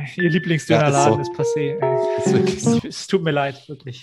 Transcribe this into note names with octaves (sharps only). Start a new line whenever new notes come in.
A6
F4 A5
A#4
F#4 G#4 E5 A#5
C#3 F#3 G#3 F#4 G4
G#2 B2 D3 D#3 A#3